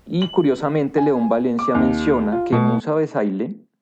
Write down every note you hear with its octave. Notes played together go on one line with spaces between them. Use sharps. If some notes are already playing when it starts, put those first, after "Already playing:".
F#7
G#5
D6
D#2
F4
B2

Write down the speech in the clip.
Y curiosamente León Valencia menciona que Musa Besaile